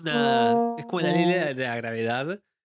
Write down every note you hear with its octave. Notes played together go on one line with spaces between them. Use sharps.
A#3
F3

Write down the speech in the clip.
una es como la ley de la, de la gravedad,